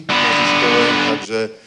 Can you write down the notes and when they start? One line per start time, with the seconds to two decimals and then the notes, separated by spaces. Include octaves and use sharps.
0.10 D3 B3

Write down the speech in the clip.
na Žižkove, takže